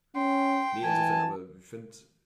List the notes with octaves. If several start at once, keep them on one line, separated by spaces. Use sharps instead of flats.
C#4 G5 C6
E3 G#5 A5